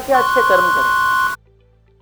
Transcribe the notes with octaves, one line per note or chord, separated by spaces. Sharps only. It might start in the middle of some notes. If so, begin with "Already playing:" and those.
C6 C#6 F#6